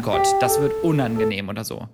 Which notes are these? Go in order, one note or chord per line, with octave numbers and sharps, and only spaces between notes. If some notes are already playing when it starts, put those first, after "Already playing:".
G4
A4
A4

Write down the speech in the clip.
Gott, das wird unangenehm oder so.